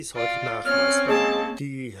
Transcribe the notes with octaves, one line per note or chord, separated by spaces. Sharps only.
F4 D5
C4 C#4 C#5 F6
G#3 A#3 A5